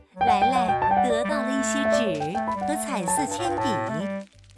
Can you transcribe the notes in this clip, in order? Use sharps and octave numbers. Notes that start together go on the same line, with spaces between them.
F#3
G5
G3 F#5
G5
F#3
F#5
B2 G5
A5
G3 G5
F#5
D5
G3
A3
E5
D5
C#5
G5
A3 G5
B5
G3
F#5
A3
G3
F#3 A5
D3 G5
G2
A5
A2
G5
G2
A2 A5
A3
G3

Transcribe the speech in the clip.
来来得到了一些纸和彩色铅笔，